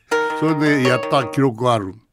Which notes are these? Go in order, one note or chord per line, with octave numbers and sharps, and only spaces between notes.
D#3 A#4
D#3
D#3
G#3
D#3 C#5
D#3
D#3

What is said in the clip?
それでやった記録がある